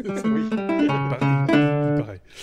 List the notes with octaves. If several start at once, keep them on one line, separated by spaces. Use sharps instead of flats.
G3
A3
A3
G3
E4
D4
C#3 C#4
C#3 C#4
E4
D3 D4